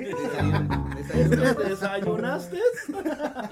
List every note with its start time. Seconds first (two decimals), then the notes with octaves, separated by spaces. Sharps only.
0.13 B4
0.40 G1
0.70 C#2
1.14 D#2
1.57 D5
2.06 F3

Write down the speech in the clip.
desayun- desayun- ¿Desayunaste?